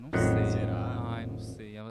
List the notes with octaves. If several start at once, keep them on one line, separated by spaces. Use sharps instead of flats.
A1 F2 D#3 F#3 F#5